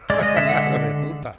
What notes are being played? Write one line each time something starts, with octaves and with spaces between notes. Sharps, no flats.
G#3 D5
D#5
D3 E5
F#5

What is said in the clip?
hijo de puta.